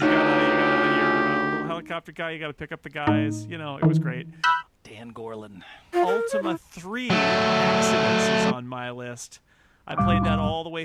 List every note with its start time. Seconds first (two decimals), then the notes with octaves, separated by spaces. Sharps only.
0.02 D2 D#4 F4 G4 C#5
3.07 A2 D#4
3.82 D#3 E3
4.44 B5 E6 F#6 G6
5.94 F4
6.07 A#4
6.30 C#5
6.43 E4
7.10 F#3 A3
9.98 C2 A2 G3 F5 D6